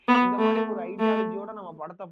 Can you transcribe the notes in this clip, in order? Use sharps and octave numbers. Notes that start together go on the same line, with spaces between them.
B3
A3
A3